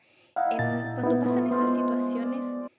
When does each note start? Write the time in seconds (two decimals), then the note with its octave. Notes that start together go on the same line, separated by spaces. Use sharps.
0.36 D#4 E4 F5 F#5
0.59 A#2 G4 A5 A6
1.04 B3 D#4 E4
1.26 F3 A3 B3
1.51 G#3 B3 F4 C5
2.23 D5